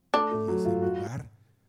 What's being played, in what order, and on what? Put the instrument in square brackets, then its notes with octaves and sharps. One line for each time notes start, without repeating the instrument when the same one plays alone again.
[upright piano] A3 [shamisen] D4
[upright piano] A3
F#3
F4
F#4